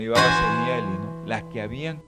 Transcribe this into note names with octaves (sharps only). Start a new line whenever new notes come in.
E3 F#4 C5 G#5